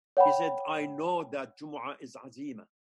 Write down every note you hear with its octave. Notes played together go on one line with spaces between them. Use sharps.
C#5 F#5 G5 B5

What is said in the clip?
He said, I know that Jumu'ah is azima,